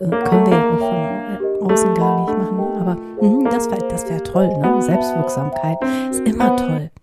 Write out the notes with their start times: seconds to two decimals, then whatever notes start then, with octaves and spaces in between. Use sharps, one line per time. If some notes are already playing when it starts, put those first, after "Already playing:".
Already playing: C#5
0.12 A#3
0.22 F#5 A#5 C#6
0.32 A3
0.51 A#3 A#4
0.81 C#5 E5 G5
1.10 D4
1.40 G4 A#4 D#5
1.69 A3 G4
1.99 A#4 D#5 F#5 B5
2.28 A3 D4
2.58 G4 A#4 D#5 G5
2.87 F4
3.17 G#4 C5 F5 A5
3.45 A#3 G#4
3.75 C5 F5
4.05 G4
4.34 C5 D#5 G#5
4.64 B3 F#4
4.92 B4 E5 A5
5.22 C5
5.52 E5 G5 A#5
5.80 C4 D4
6.11 F#4 A#4
6.40 B3 C5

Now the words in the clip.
können wir ja auch von äh, außen gar nicht machen, ne? aber mhm, das wäre das wär toll, ne? Selbstwirksamkeit ist immer toll.